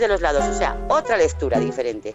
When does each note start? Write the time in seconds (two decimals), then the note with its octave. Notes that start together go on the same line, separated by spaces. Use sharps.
0.11 F1
0.39 G#3 F4 G4 C#5 F5 F#5
1.05 B4
1.24 D#2
1.55 D#3 B3 F#4 G#4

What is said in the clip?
de los lados, o sea, otra lectura diferente.